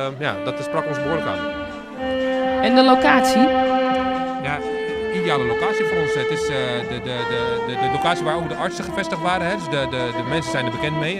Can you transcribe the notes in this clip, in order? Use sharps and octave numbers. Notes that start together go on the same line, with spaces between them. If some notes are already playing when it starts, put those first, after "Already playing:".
D4
C4
A4
A#4
G4
F4
F4
E4